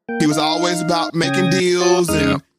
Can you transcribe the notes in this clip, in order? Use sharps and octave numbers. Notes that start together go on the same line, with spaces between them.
A#3 G5
D#4 F5
C#3 C#4 G5 D#6 G#6 A#6
F4 F#4 C#5 A5 D#6
G#3 D#4 D#6 F6